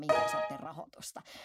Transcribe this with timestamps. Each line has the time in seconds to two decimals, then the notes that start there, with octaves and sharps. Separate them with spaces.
0.09 D#5
0.12 A#4
0.15 G#5